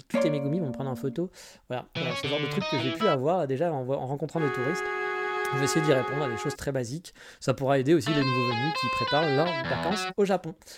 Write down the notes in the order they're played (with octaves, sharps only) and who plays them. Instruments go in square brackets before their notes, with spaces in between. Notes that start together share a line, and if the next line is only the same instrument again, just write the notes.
[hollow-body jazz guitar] A#3 C#5 D5 C6
[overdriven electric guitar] E3
C#4
D3
D#4
E3
E4
[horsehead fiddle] F#4 G#4
[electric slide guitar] A3
C5
G#4
C5
B4
G4
E4
E2
F#3